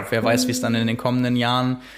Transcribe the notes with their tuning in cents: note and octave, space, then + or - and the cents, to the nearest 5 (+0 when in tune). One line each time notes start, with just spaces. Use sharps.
B3 +35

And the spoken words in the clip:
wer, wer, weiß, wie es dann in den kommenden Jahren